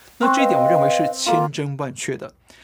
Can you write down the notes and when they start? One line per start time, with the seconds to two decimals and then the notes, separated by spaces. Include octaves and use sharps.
0.22 C4 C#6 F#6
0.38 B4 D#5 F5
1.26 A#3 F4 A4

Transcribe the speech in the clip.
那这一点我认为是千真万确的。